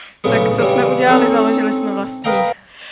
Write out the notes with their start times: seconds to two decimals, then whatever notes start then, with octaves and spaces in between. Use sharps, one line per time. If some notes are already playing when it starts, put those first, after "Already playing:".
0.24 B1 A2 C#3 G#3 B3
0.59 C#3 E3 G3 G#3
1.07 C4 C#4 D#4 A4
2.24 A#4 B4 D#5 F5 G5 A#5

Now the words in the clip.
Tak co jsme udělali? Založili jsme vlastní.